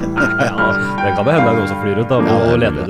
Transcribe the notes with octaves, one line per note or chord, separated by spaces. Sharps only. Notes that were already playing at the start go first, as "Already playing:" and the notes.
Already playing: A2 E3 G3
F6
G2 D3 G3 F6
G5
G2 D3 G3 F5
D3 F3 A#3 D4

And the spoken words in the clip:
ja, det kan det hende det er noen som flyr ut da, Ja, leder mulig.